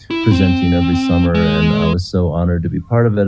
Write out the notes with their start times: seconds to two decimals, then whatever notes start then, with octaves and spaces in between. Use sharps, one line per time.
0.11 E4
0.31 C4
1.35 G#3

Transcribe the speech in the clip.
presenting every summer, and I was so honored to be part of it.